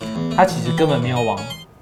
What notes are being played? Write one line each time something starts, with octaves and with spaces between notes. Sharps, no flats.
A2
E2
A3
A1
E3
G5
E3
G2
D#5
C#4
C6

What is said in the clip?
他其实根本没有往